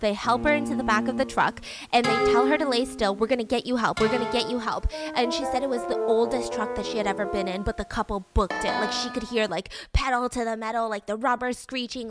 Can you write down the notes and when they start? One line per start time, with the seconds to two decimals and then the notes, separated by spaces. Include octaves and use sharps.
0.25 A#2
2.04 C4 G#4
3.97 A3 F4
4.92 D#4
5.23 E4
5.41 C4
5.60 F#3
5.76 F4
5.92 A3
6.24 A#2
6.51 B3
6.84 E2
7.03 E2
7.24 F4
8.50 A4
8.68 B3